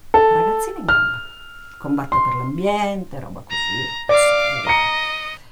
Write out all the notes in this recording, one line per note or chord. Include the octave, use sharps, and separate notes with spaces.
A4
F6
C6
A#5
D5 F5 D6
D#5 A#5 C#7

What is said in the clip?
Ragazzina in gamba combatte per l'ambiente, roba così, roba seria.